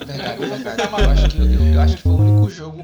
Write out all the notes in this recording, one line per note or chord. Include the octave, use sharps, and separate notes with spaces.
G1
B1
D#2
F2
G#2